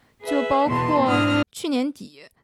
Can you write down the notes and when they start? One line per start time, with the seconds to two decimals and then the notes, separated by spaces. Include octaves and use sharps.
0.21 G#4 B4 E5
0.66 E2 B2 B3 A5 C6
1.05 G#2 C4 D4 E4 D#6 F6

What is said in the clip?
就包括去年底